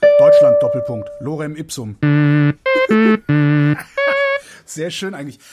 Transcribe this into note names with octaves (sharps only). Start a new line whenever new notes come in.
D5
D3
C5
A3
D3
C#5